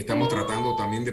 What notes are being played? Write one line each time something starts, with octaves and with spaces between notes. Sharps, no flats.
D4
A#4
E4
C#5
A4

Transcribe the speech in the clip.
estamos tratando también de